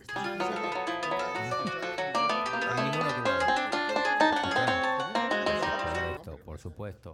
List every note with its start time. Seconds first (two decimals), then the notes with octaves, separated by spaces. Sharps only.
0.09 G#4
0.16 G3
0.24 F4
0.40 F#3 B3
0.52 F3
0.56 A4
0.64 F3
0.72 F#3 B3
0.87 F3 E4
1.03 B3
1.11 F#3
1.19 A4
1.35 F#3 F#4
1.51 D5
1.59 F3
1.67 F#4
1.82 F3 A4
1.98 F#3 F#4
2.15 A#3 D5
2.29 A3 B3
2.46 G4
2.53 A#3
2.61 B3
2.77 A3 E4
2.93 B3
3.01 D4
3.09 G4
3.25 C#4 C5
3.40 G#4
3.48 C4
3.56 D4
3.72 D4 F4
3.89 C5
3.96 D4
4.05 G#4
4.20 D#4 A5
4.32 D4
4.36 F#5
4.43 C#4
4.51 C4 G#4
4.67 C4 C#5
4.83 A5
5.00 F#5
5.15 A#3 C4
5.31 G#3 F#4
5.46 G#3 C4
5.62 G3 D#4
5.79 C4
5.95 F#4